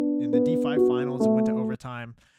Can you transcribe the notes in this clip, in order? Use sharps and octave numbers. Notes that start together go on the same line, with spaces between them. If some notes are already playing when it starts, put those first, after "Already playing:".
Already playing: B3 D4
B3
F#4
A3